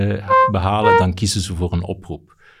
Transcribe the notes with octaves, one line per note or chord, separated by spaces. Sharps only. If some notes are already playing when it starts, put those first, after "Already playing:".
C5
A#4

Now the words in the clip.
behalen, dan kiezen ze voor een oproep.